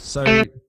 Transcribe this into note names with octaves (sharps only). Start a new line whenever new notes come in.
A3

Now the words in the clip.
So,